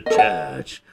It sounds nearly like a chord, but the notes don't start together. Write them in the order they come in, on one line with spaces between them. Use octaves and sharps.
D#5 A4 C#5 F#5